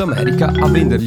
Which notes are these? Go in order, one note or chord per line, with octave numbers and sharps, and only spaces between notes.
C#3
F#4
F3
D#2
F#4
G#3
F4
F3 G4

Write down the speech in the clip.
America a vendergli